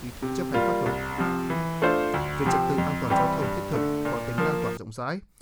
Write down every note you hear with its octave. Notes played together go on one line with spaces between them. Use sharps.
C3
G3 A#3 F4
C2
C3 F3
E3
A3 D4 F4 C5
D2
C3 F3 C4 G4
F2
E3 G3 C4 G4
G2
D3 A3
A#2
F3 A#3